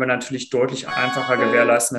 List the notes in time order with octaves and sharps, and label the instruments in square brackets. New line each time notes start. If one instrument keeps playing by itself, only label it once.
[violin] F#5 G#6 [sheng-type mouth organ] C#6 F#6
[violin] A3 [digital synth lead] C#4 [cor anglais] C#5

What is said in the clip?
wir natürlich deutlich einfacher gewährleisten,